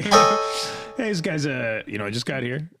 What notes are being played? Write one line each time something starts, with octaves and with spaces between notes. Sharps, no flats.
A4 C#5 D#5 G5 G#5 B5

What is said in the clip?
hey, this guy's a you know I just got here.